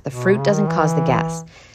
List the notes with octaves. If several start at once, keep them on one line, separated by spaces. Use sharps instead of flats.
B2
C#3
D#3
E3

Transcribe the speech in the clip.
The fruit doesn't cause the gas.